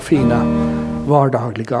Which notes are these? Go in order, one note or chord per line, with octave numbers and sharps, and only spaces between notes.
D#2 G3